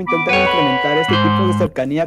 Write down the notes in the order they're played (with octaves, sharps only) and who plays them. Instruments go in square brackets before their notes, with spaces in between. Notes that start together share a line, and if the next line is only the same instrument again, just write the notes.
[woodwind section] B3 B5 D6
[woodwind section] F2 F#5 [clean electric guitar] B4 C#5
[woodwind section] F#5 B5
[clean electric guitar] G#2 C5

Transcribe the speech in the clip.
intentan implementar este tipo de cercanía